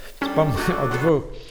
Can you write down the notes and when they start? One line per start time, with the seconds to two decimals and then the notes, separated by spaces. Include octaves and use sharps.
0.21 G3 C#4 D4 A4
0.57 F#3 A3 D4 F#4 A4
0.91 B2 F#3 B3 F#4 A4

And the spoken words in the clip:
wspomnę o dwóch,